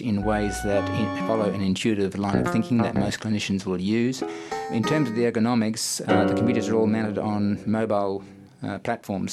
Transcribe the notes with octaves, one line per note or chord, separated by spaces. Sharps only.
A#1 F#5
G2 C#4 D5 C#6
F#3 F#4
B1
F3
A#2
C2
E4 G#4 F#5
C4 A4
F#3 A#3 D#4 G#4
G2 F#3 A#4 F#5